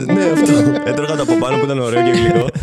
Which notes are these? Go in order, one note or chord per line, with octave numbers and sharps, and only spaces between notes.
D4
E4
D4
D4
E4
A4
F4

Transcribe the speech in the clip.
μόνο. Ναι, αυτό. Έτρωγα το από πάνω που ήταν ωραίο και γλυκό.